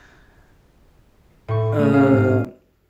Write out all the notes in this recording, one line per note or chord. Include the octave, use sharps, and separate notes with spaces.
A2 C#6
A3 D#6
C#4 F5
G#2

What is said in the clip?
Euh,